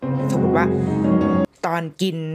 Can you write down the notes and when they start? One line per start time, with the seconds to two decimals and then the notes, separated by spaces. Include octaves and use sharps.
0.02 C#3 C4
0.20 G#3 C4
0.36 F#2 F#4
0.53 F#2 G#4
0.71 C#3
0.87 G#3 D#4
1.04 F#2 C#4
1.21 C#4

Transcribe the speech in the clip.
สมมติว่าตอนกิน